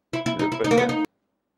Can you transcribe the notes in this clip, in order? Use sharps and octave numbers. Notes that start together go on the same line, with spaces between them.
E4
E4
D#4
E4
D#4
A#3
B3
D#4